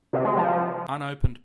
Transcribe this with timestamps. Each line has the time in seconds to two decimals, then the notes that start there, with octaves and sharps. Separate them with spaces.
0.13 C3
0.25 G#3
0.37 F3